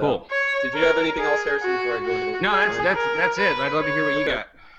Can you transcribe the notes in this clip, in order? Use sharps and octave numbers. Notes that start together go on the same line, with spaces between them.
C#5
A#4
G#4
F#4
F#4
G#4
A#4
B4
C#5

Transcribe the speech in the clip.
Cool. Did you have anything else, Harrison? Before I go into the No, that's mine? that's that's it. I'd love to hear what you got.